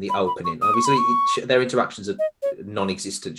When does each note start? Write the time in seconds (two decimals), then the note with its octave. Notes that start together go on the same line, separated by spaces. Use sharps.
0.09 B5
0.27 B5
0.45 C#6
0.62 D#6
0.74 C#6
0.86 B5
0.98 C#6
2.19 D#5
2.42 C#5